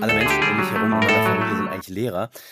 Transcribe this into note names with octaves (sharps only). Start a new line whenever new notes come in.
D2 A4
G#4
D3 G4
G3 G#4
F#3
A3
A2
A#4
A2 A4
F#3
A3
F#3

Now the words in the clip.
Alle Menschen um mich herum in meiner Familie sind eigentlich Lehrer.